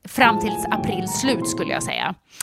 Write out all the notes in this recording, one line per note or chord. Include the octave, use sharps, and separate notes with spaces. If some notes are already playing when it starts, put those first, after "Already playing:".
A2 F3 G#3 A5
G#5
A1 G#2 D#3 F#3 G5
F#5
A#5
B1 A2 E3 G#3 C4 B5
C6
C6